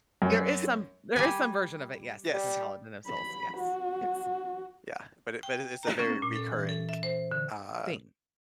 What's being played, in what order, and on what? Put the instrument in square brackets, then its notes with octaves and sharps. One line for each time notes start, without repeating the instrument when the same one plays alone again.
[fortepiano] F#2
[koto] G3 G4 G#5
[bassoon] G3
[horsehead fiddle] B5
F#4
[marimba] G5
A#5
C#4
A#2
A4
E3
A4
E5
C5
D3